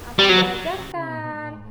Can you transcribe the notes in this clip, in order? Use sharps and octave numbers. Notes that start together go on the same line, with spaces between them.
G3
F#3